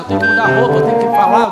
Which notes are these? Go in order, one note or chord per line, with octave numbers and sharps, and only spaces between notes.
G2
G6
C3
D3
A#3
G#5
A#3